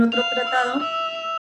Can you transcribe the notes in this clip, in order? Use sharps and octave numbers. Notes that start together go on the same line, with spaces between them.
F5 F7
E6
E5 E6
F7